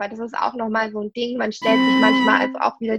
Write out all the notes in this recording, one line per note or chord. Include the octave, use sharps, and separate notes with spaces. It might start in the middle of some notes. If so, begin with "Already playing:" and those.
C4 B5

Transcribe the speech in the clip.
Weil das ist auch nochmal so ein Ding, man stellt sich manchmal, also auch wieder